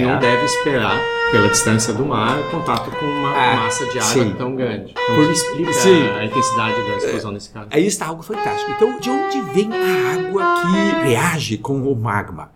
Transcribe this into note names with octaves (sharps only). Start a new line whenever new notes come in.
B4
A#4
C5
B4
B4
B4
C5
B4
G#4
G4
F#4
F4
E4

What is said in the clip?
não deve esperar, pela distância do mar, contato com uma Ah, massa de água sim. tão grande. Então, Por- que explica sim. a intensidade da explosão nesse caso? Aí está algo fantástico. Então, de onde vem a água que reage com o magma?